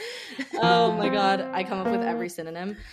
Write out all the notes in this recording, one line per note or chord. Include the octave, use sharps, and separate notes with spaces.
F3
C4
A#3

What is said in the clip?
oh my god i come up with every synonym